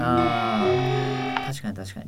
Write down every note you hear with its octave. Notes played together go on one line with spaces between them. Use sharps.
F4 G4 F#5
C3 F#4 G#4 D#5 E5 A6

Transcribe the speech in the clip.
あー。確かに確かに。